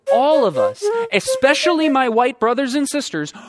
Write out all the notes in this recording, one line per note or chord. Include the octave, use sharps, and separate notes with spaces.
C#5
C#5
C5
G#4
A#4
C5
C#5
D#5
D#5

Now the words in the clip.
all of us, especially my white brothers and sisters,